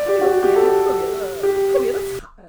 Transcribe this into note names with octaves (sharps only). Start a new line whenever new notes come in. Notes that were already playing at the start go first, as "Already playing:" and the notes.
Already playing: D5
G4
F#4
G4
G4
A4
G4
G4